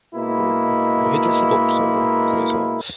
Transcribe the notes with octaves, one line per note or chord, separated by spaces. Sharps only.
B2 G#3 A#3 E4